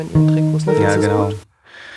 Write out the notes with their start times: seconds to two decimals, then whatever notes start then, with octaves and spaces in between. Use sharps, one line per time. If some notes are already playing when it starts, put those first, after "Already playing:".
0.15 D#3 D#4
0.67 D#4 A4 A#4